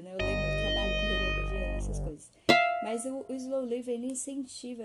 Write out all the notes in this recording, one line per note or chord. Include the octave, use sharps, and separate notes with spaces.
G1 D#5
E5 F5